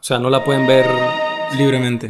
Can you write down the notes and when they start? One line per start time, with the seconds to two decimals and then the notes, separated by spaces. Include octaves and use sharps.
0.35 D#5 A#5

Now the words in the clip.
O sea, no la pueden ver libremente.